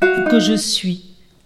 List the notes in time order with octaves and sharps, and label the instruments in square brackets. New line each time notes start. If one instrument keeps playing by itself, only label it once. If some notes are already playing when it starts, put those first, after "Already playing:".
[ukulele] F#4 F5
D#4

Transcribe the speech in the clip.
ou que je suis